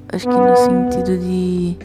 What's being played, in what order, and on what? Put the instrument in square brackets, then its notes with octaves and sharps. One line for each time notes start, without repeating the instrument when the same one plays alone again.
[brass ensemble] B3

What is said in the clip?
acho que no sentido de